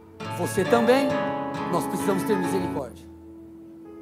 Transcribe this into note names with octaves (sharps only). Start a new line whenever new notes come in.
A2 F3 A3 F5
C#5
C#5
F2 D3 F3 G#3 D5
F5
F5
D5
F2 C#3 G#3 B3 C#5
F2 C#3 F3 G#3
C#3 F3 A3 B4
A4
A4
G#4
A2 F3 A3 F#4